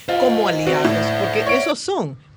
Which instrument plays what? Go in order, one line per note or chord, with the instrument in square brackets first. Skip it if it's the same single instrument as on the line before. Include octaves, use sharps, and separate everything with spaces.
[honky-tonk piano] F4 [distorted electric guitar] C5 D#5
[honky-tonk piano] C4 F#4 [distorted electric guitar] D5 E5
[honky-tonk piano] A2
C#5 D7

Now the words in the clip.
como aliados, porque esos son